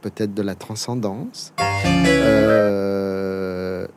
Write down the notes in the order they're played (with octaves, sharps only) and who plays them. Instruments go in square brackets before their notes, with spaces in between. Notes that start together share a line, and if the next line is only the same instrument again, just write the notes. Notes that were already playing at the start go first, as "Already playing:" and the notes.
[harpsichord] G2 F5 [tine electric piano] A#5 C#6
[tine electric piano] C#2 D3 [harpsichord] F3 D5 [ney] C#4
[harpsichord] E4 B4 C#5
[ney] D#5 [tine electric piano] D#6 E6 G6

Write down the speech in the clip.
peut-être de la transcendance. Euh,